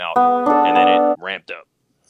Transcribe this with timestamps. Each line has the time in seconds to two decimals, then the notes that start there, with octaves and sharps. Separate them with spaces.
0.16 B3
0.46 D4 A4
0.75 B3